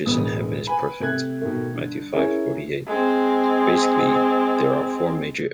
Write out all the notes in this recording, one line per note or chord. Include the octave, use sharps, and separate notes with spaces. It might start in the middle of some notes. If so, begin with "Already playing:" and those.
E1 A1 D2 B3 B4 D#6
B4 G#5 B5
C3 A3 E5 F#6 G#6
B2 D#3 A3
G2 D3
C#4 E4 G#4 A#4 C#5
G#3 C4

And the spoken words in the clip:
is in heaven is perfect. Matthew 5 48. Basically, there are four major